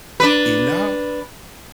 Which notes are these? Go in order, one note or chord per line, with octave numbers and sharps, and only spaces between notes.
D4 B4